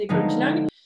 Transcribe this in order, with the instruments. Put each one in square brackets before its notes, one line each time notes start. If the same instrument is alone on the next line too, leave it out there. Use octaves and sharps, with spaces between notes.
[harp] D3 F3 G#3 B3 D#4